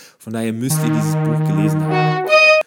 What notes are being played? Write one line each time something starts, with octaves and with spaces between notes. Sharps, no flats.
D#3
F#4
D#5 D#6